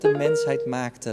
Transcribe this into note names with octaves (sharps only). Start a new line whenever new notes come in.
G#4
F4
A#4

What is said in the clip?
de mensheid maakte,